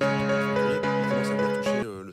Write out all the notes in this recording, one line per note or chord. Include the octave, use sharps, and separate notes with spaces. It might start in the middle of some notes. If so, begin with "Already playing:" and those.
C#3 G#3 C#5
C#5
B4
C#3 G#3 B4
B4
C#5
B4
G#3 C#5